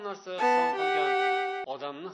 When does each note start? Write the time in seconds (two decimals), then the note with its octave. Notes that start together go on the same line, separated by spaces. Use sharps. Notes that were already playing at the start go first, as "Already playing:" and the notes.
0.39 B3 A5
0.76 G4 F#5